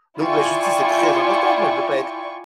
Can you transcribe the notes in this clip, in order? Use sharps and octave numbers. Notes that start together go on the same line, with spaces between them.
E4 F4 D5 G5 G#5 C#6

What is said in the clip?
Donc la justice est très importante, mais elle ne peut pas être,